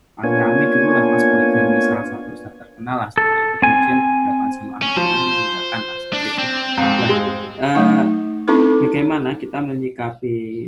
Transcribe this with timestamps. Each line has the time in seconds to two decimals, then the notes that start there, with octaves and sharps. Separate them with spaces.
0.23 A#3 B3 D4 F4 C#5 G#5
3.18 A4
3.62 C4 G#5
4.82 C#4
4.96 F3 C5
6.13 D4
6.38 C4
6.77 F2 G#2
7.09 G#3
7.75 F#3 A3 D#4
8.48 C4 C#4 D#4 E4 A4 B4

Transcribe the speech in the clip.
paling rame dulu lah pas poligami salah satu ustaz terkenal lah seperti itu kemudian beberapa jamaah Ahmadiyah meninggalkan lah seperti itu. Nah, eh, bagaimana kita menyikapi